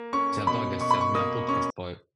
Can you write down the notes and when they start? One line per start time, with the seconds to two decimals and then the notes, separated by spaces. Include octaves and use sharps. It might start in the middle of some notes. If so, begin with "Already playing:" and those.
Already playing: A#3
0.13 C#4 C#6
0.47 B2 B5
0.80 B2 C#6
0.91 B5
1.01 C#6
1.15 A#3 D#6
1.48 C#4 C#6